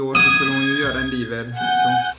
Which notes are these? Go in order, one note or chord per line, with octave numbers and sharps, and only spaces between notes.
D#6 G#6
F#5 G#5 G6